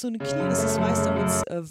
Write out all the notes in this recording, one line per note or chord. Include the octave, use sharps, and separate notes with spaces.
C#3
F#2
A3
F#2
C#3
F#2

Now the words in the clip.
zu den Knien ist es weiß, dann wird es äh,